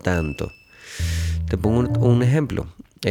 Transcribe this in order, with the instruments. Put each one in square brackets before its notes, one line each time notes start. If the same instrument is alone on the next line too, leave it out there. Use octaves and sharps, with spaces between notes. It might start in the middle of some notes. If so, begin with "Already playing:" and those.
[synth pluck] E7
E2
D4
A#2